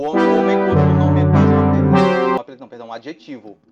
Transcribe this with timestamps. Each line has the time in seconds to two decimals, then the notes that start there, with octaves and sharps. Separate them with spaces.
0.13 G3 B3 E4 G4 B4
0.72 F#2 D3 F#3
1.32 F#2 D3 G3 C4
1.91 F#3 C4 G4 C5